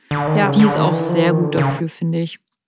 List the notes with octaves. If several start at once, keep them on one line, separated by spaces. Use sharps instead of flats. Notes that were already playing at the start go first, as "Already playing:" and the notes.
D3
D#3
C#3
D3
D#3
E3
F3
D#3
D3
C#3